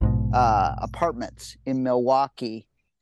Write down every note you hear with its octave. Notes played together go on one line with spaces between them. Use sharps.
A#1 G#2 B2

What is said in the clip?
uh, apartments in Milwaukee.